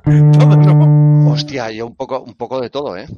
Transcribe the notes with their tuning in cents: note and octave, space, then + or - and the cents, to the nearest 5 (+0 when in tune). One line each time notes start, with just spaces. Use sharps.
D3 +25